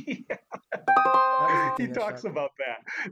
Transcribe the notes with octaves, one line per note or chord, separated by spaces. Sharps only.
G5
D#6
C5
C6